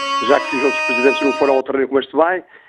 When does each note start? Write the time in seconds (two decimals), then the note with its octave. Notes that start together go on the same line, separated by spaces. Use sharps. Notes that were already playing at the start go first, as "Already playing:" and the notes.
Already playing: C#4
0.27 E4
0.38 D#4
1.42 D#4